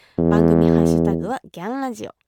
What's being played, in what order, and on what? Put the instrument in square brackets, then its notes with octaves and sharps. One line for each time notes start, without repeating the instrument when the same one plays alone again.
[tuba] E2